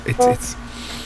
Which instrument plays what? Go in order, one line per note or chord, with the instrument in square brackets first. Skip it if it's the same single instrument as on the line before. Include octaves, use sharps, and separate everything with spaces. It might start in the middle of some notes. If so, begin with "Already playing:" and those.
[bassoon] B3